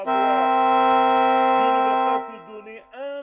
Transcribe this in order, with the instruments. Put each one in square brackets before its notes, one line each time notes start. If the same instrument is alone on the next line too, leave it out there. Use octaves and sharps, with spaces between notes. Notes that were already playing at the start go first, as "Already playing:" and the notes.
[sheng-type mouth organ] C4 A#4 C5 E5